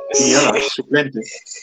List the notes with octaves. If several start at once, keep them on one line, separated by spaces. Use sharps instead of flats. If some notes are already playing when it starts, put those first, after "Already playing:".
Already playing: C#5
G#4
D#4